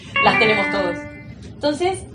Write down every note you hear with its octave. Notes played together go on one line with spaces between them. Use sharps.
C#5
B3
G4
D4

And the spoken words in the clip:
las tenemos todos. Entonces,